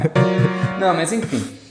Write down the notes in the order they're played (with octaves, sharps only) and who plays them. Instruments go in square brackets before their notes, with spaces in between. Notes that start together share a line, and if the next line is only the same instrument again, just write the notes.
[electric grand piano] F#3 F4 A#4 C#5 D5